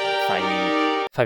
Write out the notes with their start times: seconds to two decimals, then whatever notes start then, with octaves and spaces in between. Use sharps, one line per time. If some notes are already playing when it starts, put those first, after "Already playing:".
Already playing: G4 A#4 D5 G5
0.36 D#4 G4 A#4 D5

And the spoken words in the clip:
fai, fai,